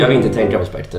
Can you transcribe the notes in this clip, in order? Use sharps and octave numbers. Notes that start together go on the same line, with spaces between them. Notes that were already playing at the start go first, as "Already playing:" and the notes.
Already playing: D3 G3 B3 F4
D3
G3 B3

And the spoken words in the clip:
jag vill inte tänka på Spectre.